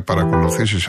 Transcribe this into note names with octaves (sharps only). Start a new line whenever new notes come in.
E3 G4
G4 B4
G4 B4
A4 C5